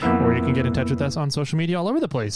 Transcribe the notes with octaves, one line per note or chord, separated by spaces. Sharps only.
F2 A#3 B3 E4 B4 E6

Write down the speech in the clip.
or you can get in touch with us on social media all over the place.